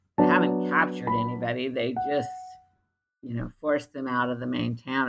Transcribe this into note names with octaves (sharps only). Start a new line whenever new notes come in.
F#3 B3 D4 A5
B5
F#5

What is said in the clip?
they haven't captured anybody; they just you know, force them out of the main town.